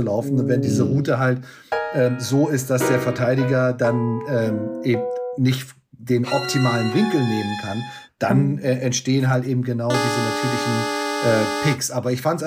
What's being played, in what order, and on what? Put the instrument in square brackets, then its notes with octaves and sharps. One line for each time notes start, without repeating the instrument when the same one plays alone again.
[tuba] C#3
[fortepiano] A#4 D#5 G#5
F#3 D#4 E4 G4 A#4 B4
B4 D#5
[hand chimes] A4 G#5 B5
B3 E4 C5
B4 F#5
[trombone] F#4 [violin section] F6 B6
[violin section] G#5 A6
[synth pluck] G3
[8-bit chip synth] D4 G#4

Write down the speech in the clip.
laufen. Und wenn diese mhm. Route halt ähm, so ist, dass der Verteidiger dann ähm, eben nicht den optimalen Winkel nehmen kann, dann äh, entstehen halt eben genau diese natürlichen äh, Picks. Aber ich fand es